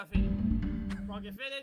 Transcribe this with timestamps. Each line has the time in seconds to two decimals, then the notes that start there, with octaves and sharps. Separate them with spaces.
0.15 G3
0.27 B3
0.38 A3
0.50 D4
0.62 G3